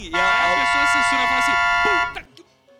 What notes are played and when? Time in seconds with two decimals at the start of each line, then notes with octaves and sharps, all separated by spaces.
0.14 F5 A5 B5 C#6 F6